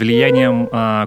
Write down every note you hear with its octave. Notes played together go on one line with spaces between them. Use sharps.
A#4
B4
C5